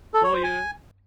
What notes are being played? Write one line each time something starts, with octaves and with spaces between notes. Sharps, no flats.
A4
C#5
C5
G#5